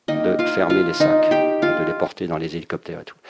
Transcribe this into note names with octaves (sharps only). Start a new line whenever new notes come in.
D#3 A#3 D#4 D#5
F4 F5
F4 F5
D#4 D#5
G4 G5
F4 F5